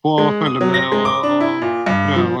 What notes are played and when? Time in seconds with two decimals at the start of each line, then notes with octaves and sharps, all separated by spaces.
0.18 G#3
0.46 D#6
0.61 F#3
0.74 A#6
0.92 G#3
1.05 D6
1.23 D4
1.40 E4
1.62 A#2
1.86 G2
2.16 F3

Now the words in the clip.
på og følge med og, og, og prøve